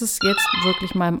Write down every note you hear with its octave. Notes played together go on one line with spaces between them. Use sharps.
F6
E6
A5
D#6
C6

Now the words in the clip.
ist jetzt wirklich meinem